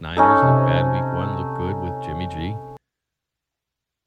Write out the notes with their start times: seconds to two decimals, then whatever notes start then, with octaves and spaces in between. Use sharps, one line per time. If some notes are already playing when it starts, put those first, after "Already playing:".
0.17 C#4 D#4 A4
0.41 C3
1.21 E6